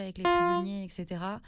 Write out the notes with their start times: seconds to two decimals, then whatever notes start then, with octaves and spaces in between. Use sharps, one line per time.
0.25 F4